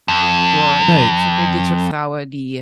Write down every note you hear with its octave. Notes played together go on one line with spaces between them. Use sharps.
F2